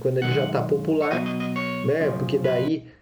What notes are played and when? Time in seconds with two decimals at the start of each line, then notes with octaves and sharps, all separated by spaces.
0.22 F#2 D#3 G#3 F#5
1.02 C#5
1.11 B2 F#3 D#5
1.26 D#5
1.40 D#5
1.56 C#5
2.00 F#2 C#3 F3
2.44 B4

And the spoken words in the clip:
quando ele já está popular, né? Porque daí